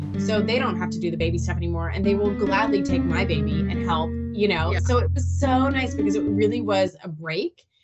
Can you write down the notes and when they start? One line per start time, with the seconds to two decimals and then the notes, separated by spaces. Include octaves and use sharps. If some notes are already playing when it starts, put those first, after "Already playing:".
Already playing: G2 D3
0.14 G3
0.35 A3
1.19 E2 B2
2.04 A3
2.25 B3
2.46 C#4
2.67 C#4
2.88 E2 C3 C4
3.10 A#3
3.31 G#3
3.52 G3
3.73 A#3
4.58 F2 C3
5.43 C4
5.71 C#4
5.99 D4
6.27 G#2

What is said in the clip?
so they don't have to do the baby stuff anymore and they will gladly take my baby and help, you know. Yeah. So it was so nice because it really was a break.